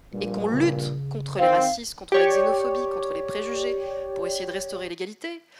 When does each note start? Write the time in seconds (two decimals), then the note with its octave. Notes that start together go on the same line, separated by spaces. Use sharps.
0.13 A#1 G2 A#2 G3
0.53 C#3
1.38 D#3 C4 F5
2.12 G4 C#5 D5